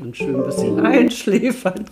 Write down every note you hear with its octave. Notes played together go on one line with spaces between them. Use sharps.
F#3 G4 A4
C#5
C5 D5
F#3 G4 A4
D#4
E4